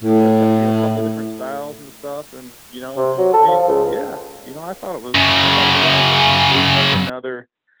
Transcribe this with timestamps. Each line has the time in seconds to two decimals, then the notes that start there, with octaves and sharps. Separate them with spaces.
0.03 A2
2.97 C3
3.18 F#3
3.33 A4
3.47 F3
3.68 C#2
5.15 F#2 C#3